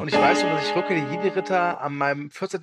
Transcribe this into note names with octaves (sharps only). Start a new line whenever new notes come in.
G#3 D4 G#4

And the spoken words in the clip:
Und ich weiß noch, dass ich Rückkehr der Jedi-Ritter an meinem 14.